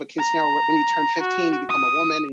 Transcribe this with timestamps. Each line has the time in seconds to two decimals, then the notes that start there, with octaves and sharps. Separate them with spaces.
0.19 A#5
1.21 F#4
1.69 D#6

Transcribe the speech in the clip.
a quinceanera. When you turn 15, you become a woman and